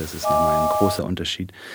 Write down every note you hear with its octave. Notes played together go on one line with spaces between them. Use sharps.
D#5 E5 G#5 D6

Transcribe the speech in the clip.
Das ist nochmal ein großer Unterschied